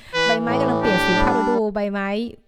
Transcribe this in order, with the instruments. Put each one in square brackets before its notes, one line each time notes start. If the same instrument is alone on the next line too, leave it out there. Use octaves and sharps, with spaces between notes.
[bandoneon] E3 [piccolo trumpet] B4
[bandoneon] A2
[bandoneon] D4 [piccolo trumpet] G4
[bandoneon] G3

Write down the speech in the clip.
ใบไม้กำลังเปลี่ยนสีเข้าฤดูใบไม้